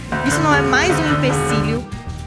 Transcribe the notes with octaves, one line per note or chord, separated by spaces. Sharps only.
D2
D3
E1
E1
D2
D3
E1
D3